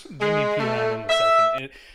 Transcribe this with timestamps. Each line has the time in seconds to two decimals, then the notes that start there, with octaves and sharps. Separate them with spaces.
0.20 G#3
0.59 A3
1.09 E5